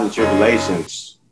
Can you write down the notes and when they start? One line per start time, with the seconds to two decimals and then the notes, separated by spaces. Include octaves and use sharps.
0.18 F#1 F#2 C#4 D#4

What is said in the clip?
and tribulations,